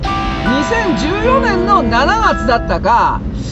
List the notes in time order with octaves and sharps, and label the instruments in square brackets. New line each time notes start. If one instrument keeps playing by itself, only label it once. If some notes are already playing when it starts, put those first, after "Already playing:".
[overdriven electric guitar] E4 G4 [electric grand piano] G5 D6
[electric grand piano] B5 D6 F#6
A#3
E6 G#6